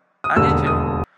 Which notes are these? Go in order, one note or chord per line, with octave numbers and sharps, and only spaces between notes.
D#6
E1 D#2 D3 E6
D#6